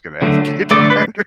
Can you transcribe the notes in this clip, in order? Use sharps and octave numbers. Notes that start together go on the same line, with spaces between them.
D3 F#3 A3
D3 A3 D5
B4